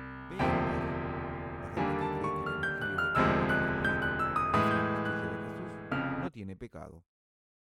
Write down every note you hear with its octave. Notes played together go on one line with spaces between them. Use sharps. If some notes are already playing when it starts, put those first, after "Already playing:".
Already playing: C2
E1 D2 C3 F3 A#3 G5
D#2 D3 G3 A#3 D4 G#5
A5
C#6
F6
G6
F#6
F6
E1 D2 C3 F3 G#3 E6
F#6
G6
F#6
E6
D#6
A2 E3 G#3 D#6
G6
F#6
F1 F2 C#3 F6